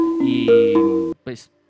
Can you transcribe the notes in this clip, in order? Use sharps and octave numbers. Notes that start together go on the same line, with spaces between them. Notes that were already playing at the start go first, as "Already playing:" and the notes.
Already playing: E4
C#4
A#4
E4